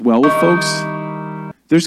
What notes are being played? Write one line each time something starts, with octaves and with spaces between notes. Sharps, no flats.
D#3 G3 D#4 E4 C#6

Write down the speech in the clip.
well with folks, there's